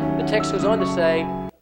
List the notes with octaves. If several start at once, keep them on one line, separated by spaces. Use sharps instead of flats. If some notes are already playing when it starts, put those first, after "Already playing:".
Already playing: D#2 D#3 F#3 A3 C#4
F#5
E6
F#2 C#3 F#3 A3 D#6
C#6
A5
B5
G#5